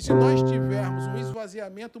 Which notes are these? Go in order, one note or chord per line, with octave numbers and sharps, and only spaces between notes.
C3